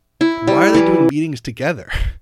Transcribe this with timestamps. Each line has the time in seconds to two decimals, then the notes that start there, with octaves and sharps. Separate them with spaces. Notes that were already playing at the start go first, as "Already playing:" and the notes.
0.21 E4
0.47 G3
0.74 E3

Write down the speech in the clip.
why are they doing meetings together?